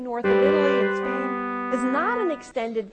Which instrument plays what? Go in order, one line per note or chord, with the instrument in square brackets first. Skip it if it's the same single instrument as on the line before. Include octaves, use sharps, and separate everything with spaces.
[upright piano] G3 [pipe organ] B4 C5 D5
[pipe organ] B3